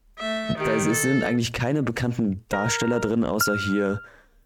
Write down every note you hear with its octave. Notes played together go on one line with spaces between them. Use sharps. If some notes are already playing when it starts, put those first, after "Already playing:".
A3 E5
D#3 G4
A4
A#4
F6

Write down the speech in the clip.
Es sind eigentlich keine bekannten Darsteller drin, außer hier